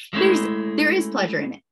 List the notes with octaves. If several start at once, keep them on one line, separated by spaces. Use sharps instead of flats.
F3 G#3 A3 C#4 E4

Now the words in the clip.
There's there is pleasure in it.